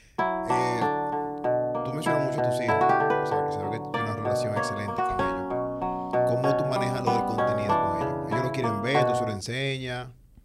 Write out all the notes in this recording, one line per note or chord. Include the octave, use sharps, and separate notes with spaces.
F#3 E4
F#3 D4
D3 D4
D3
B2
A#3
B2 E4
B2
D3 E4
F#4
G4
D3
B4
D3
F#3
A#3 D5
B2
A#3 C#5
A#3
F#4
F#3 C#4
B2
F#3
B2
B2 C#4
G3
G3 B3
B2 C#4
E3 D4
C#3
C#3 E4
A#3
B2 F#4